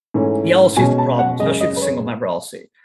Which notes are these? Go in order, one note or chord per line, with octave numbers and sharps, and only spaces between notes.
G#2 E3 A3 C#4
B2 G#3 C#4 G#5
A5
F#5
F#2 C#3 G#3 D#5
D#5
B4
C#5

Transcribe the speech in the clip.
The LLC is the problem, especially the single member LLC.